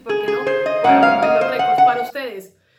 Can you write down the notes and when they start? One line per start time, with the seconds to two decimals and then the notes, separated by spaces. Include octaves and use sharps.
0.09 G#4
0.28 G#4
0.47 C5
0.66 D#5
0.84 G#2 F#3 A#3 C#4 F#5
1.03 F5
1.22 D#5
1.41 C5
1.59 F#5
1.78 F#5